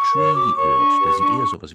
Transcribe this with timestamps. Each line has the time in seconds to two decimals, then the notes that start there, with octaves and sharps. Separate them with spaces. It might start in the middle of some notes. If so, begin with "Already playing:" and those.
Already playing: C#6
0.12 A#4 C#5
0.34 F#4 D6
0.55 A#4 C#5 C#6
0.77 D4
0.98 G4 B4
1.20 D4